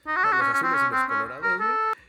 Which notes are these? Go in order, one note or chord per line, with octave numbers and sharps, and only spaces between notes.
D#4
F#4
A4
F#4
C#4
C#4
C4
C#4
C4
C#4
A#4
A4